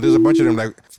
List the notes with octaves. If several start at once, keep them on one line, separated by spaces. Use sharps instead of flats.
E4